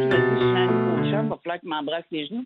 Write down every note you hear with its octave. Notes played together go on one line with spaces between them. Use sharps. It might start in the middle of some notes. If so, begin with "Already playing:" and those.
Already playing: C3
B2 A6
B2
A3
D3